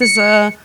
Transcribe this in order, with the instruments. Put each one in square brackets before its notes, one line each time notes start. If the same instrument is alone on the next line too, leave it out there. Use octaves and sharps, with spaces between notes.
[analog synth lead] C#7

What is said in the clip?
is uh,